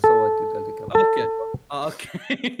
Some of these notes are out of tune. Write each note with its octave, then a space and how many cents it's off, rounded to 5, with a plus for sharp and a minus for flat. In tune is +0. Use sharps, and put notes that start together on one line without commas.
A4 -10
A4 +25